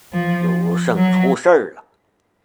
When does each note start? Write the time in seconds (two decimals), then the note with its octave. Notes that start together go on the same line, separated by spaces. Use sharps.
0.13 F3
0.97 F#3